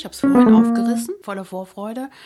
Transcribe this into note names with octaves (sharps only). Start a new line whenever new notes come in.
C#4
B3
A3
A#3